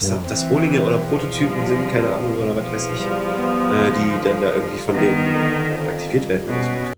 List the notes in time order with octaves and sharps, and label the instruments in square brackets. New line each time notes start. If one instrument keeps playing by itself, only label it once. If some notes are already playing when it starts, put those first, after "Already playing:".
[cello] E3 [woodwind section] C4
[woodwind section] B2
[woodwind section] E2 [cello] F3
[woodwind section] G3
C4
B2
[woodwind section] E2 [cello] F3
[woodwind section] G3
B3
D3
F2
G3
[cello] D#3 [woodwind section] B3
[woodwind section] D3
F2
G3
[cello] B2 [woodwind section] C#4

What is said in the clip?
Ja. das Rohlinge oder Prototypen sind, keine Ahnung, oder was weiß ich, äh, die dann da irgendwie von denen aktiviert werden oder so. Also